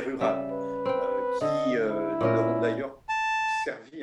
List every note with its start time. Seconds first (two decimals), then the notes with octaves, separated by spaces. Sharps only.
0.21 C#3 G3 E5
0.51 B4
0.86 C4 G5
1.41 D3 A4 D#5
1.91 E4
2.21 A#2 C#4 A#4
3.09 A5